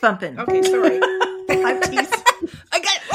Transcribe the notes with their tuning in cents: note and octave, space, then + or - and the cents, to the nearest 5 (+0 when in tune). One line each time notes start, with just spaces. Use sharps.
F#4 +30
F#4 +25